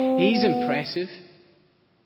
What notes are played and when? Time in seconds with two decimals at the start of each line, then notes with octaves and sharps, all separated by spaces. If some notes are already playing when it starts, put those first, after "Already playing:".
Already playing: C4
0.31 B3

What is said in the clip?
He's impressive.